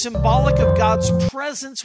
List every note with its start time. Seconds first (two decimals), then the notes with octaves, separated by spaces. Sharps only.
0.14 C2 C3 D#3 G3 D5
0.29 D5
0.45 C5
0.59 F2 D3 F3 C5
1.04 A2
1.09 F3